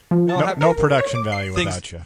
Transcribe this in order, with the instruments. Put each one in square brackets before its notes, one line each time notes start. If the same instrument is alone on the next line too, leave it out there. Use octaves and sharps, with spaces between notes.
[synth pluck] F3
A5
A#4
C#5
D6
C7
D#6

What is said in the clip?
no, no, have- no production value things, without you.